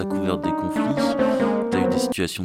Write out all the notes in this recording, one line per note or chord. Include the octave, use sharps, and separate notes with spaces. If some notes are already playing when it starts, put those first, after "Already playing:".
Already playing: G3
D4
D#4
A3 D4
A#3 C#4
A3 C4
G#3 A#3
F#3 B3
C4
B3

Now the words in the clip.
as couvert des conflits, tu as eu des situations